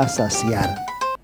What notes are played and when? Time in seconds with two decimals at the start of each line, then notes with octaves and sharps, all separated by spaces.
0.02 F5
0.18 A5
0.34 G4
0.47 F5
0.64 G5
0.76 F#5
0.88 B5
1.01 C5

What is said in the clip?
a saciar.